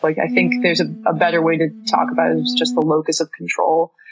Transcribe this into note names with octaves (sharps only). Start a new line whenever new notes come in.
B3
A3
B3
A3
A3
A3
B3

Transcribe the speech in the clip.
Like I think there's a, a better way to talk about it is just the locus of control.